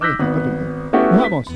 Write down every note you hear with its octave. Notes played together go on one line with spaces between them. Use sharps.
D6 E6 F#6 G6 A#6 B6
G#1 B3
A3 B3 C#4 E4 F#4 G4
B6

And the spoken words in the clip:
Ahí está, perfecto. Nos vamos.